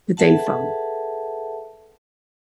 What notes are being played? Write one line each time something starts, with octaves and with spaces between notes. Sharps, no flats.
G#4 A4 B4 E5 F#5 A5